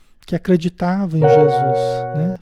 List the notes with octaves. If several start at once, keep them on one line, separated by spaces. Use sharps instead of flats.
B2 A#4 C#5 F#5